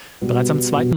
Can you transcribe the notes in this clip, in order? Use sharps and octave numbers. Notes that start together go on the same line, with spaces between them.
B2 G3 B3 F#4
B2 G3 B3 F#4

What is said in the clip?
Bereits am 2.